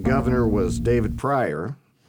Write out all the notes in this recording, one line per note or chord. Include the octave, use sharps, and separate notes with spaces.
D1 A#1 A#3